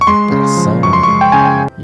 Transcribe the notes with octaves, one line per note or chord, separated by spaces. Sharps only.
C#6
G#3 C6
C#3
F3
F#2 C#6
C6
C#6
G#3
G5
C#3 G#5
G5